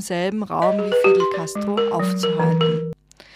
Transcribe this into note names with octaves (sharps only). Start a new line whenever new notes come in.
D#5
G#4
B4
G4
C6
D5
G#3
A#4
F#3
A#4
E3
A#4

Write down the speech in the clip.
selben Raum wie Fidel Castro aufzuhalten.